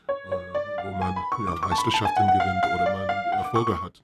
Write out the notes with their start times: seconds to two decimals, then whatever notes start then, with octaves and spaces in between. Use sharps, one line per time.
0.09 C#5
0.32 C#5
0.55 D5
0.78 F5
1.01 G#5
1.16 B5
1.32 C#6
1.47 D6
1.63 C#6
1.72 A5
1.78 B5
1.94 A5
2.05 G#5
2.17 F#5
2.28 F#5
2.40 F5
2.63 F5
2.86 D5
3.09 F5
3.32 F#5
3.44 D6
3.56 C#6
3.67 C#6